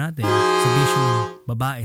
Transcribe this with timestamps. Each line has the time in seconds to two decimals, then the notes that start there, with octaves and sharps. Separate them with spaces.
0.24 F3 D#4 F#4 G#4 C5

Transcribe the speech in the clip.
natin, submission ng babae